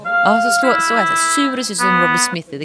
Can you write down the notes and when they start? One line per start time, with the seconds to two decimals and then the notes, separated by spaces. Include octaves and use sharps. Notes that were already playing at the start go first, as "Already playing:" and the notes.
0.05 F5
0.63 E4
1.79 B3